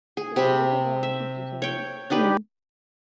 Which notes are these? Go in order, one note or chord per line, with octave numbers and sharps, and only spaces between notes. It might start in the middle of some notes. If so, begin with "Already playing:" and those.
G#4
C3 G4 E5 B5
E5
C#5 G5
D4 D#4 G4 B4